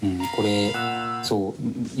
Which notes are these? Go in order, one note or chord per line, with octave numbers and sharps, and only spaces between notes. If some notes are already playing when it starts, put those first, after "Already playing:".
F5 A#5 B5
A#2 F#5 E6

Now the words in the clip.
うん、これそう。